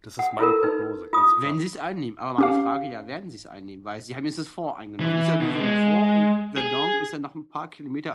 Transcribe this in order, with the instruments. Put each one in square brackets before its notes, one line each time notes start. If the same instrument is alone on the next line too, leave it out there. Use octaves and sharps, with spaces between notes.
[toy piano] F#5
E4 F4 A4 A#4
D#4 B4
F4 D#6
[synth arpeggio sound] C#4 G4 F5
[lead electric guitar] E3
B2
G#3
G#4